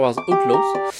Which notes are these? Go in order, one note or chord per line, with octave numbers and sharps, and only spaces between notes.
D6
G4
A#5
D5